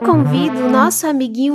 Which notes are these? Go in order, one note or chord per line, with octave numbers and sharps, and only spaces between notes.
A#3
B2
D3
F3
A3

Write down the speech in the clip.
convido o nosso amiguinho